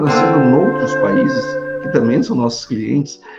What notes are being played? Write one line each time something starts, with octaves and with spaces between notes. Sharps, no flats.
D3 C4 F4 C5